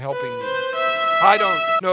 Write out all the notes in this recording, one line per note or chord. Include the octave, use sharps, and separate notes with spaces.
B4
C5
E5
E5
E5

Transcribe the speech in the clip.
helping me. I don't know